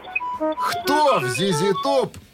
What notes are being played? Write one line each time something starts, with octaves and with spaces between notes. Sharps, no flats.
F#5
B5
D#4
B5
F5
F#4
D#6
F#4
C5
A4
C#6
E5